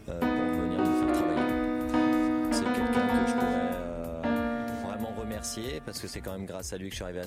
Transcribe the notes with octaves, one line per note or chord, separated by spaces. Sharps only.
B3 D#4
D#4 F#4
D4 F4
B3 D#4
B3 D#4
A#3 D4
B3
A#3
B3
A#3
B3
A#3 D4